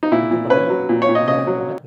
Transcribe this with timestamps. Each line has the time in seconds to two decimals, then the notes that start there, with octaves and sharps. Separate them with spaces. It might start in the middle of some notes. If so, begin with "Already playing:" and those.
0.03 D#4
0.12 A#2 E4
0.31 A#2
0.50 C#4 B4
0.70 F#3
0.89 A#2
1.02 C#5
1.09 A#2
1.15 D#5
1.28 C#4 D#5
1.47 F#3